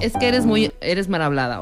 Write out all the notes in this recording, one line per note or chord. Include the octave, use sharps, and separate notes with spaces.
G2 G5
D3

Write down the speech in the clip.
es que eres muy, eres mal hablada.